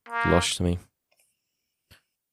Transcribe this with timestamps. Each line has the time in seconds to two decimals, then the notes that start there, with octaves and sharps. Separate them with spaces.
0.09 A#3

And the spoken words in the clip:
Lost também.